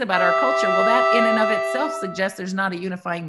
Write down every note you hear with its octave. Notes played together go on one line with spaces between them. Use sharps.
G4 E5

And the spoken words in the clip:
about our culture. Well that in and of itself suggests there's not a unifying